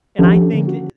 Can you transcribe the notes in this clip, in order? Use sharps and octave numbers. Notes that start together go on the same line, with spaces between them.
D#3 F3 C#4 D4 G4 A4
D3 A#3
F#4